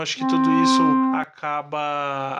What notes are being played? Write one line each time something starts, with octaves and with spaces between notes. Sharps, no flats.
C4